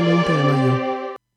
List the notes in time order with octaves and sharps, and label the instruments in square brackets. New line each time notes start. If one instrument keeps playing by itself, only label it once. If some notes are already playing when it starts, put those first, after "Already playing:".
Already playing: [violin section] A#3 F4 G#4 D5
C4 G4